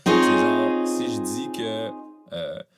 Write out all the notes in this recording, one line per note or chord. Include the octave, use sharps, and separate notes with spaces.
C4 D#4 F4 G#4 C#5